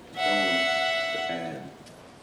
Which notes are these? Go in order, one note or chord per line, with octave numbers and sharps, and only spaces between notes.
E5 F#5